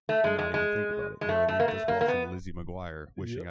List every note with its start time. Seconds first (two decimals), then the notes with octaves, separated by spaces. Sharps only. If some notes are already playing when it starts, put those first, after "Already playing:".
0.09 A3
0.24 G#3
0.39 G#3
0.54 G#3
1.21 G#3
1.29 A3
1.48 A3
1.60 A#3
1.68 A3
1.88 A#3
2.01 A#3
2.08 B3